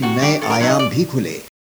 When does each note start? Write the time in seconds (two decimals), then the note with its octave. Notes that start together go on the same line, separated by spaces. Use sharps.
0.02 C3 F#4
0.22 G3 D4 G4
0.41 G2 A4
0.50 A#4
0.61 F#3 C4 D#4
0.70 D#5
0.79 D5